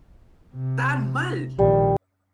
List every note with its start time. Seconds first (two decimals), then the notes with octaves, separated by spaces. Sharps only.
0.55 C3
1.59 A#1 D#3 G3